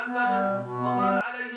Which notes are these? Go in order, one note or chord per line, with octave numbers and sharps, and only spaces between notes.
B3
G3
B2
B2
B3
G3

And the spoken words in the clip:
الفجر. وقال عليه